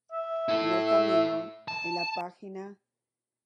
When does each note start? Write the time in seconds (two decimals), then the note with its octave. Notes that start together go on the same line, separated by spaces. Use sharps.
0.12 E5
0.49 E4 A4
1.68 A5